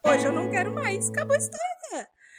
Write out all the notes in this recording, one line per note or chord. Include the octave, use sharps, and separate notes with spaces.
A2 A#3 B3 C#4 F#5 G#5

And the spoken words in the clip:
Hoje eu não quero mais. Acabou a história.